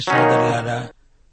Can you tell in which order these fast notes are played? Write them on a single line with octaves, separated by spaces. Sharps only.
F#3 C#4 D#4 D#3 A#3